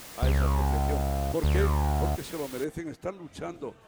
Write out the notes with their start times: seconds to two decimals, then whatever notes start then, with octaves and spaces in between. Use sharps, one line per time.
0.22 C#2
1.44 D2